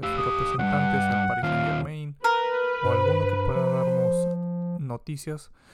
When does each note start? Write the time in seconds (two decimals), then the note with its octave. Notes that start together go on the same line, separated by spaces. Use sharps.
0.03 G4 F5 E6
0.18 D#6
0.59 E2 G2 F#5
1.43 D#2 F4 F5
2.24 A#4 B4
2.84 G2 C5
3.55 F3 C5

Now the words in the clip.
de sus representantes del Paris Saint Germain o alguno que pueda darnos noticias